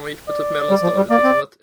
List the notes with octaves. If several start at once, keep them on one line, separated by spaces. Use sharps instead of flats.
D5
G3
F3
G3
A#3 D5
C4